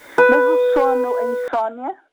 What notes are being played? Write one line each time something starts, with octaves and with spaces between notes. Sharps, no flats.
B4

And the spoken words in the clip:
Mas o sono, a insónia,